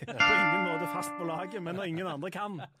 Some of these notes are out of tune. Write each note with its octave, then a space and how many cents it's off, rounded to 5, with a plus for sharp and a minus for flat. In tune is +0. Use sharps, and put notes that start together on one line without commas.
D4 +0 F5 +0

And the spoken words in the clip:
på ingen måte fast på laget, men når ingen andre kan,